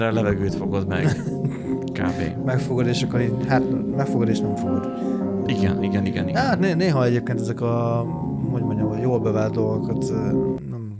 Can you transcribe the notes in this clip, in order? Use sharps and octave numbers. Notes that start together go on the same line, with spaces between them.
G2 E3 G#3
G#1
G2 E3 G#3
G1
F2 C#3 G3 A#3
G1
F2 C#3 G3 A#3
F2
C3 F3 C4 G4
F2
C3 F3 C4 G4
E1
E2 C#3 F3
E1
E2 C#3 F3
C#2
C3 G3 C4
C#2
C3 G3 C4
G#2
F3 G#3
G#2
F3 G#3
A#2
G3 C4 G4
A#2
G3 C4 G4
G2
G3 A#3 F4
G2
G3 A#3 F4
E1
E2 E3 A#3 C#4
E1
E2 E3 A#3 C#4
A#2
G3 C#4 E4
A#2
G3 C#4 E4
E1
E2 C#3
E1
E2 C#3
C#2
C#3 F3 G#3 E4
C#2
C#3 F3 G#3 E4
E2
E3 G3
E2
E3 G3
C#2
C3 G3
C#2
C3 G3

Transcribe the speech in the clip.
mert a levegőt fogod meg. Kb. Megfogod, és akkor így, hát megfogod, és nem fogod. Igen, igen, igen. igen. Hát néha egyébként ezek a, hogy mondjam, a jól bevált dolgokat nem...